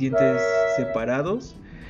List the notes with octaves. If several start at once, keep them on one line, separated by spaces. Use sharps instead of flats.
A#4 C#5 E5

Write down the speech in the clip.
dientes separados.